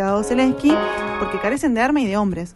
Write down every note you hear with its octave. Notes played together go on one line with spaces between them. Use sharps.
G#2 C#4
F#3 G#3 G#5 C#6 D#6